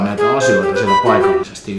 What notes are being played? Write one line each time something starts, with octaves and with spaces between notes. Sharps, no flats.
G#4
C5
G4
B4
B5
F#4
G4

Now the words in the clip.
näitä asioita siellä paikallisesti